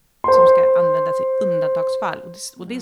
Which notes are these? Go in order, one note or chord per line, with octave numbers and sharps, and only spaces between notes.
C5 C6